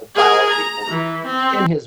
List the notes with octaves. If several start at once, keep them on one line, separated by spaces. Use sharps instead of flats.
G#4 A#4
A#5
E3
C4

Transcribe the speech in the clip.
The Biology of Belief. In his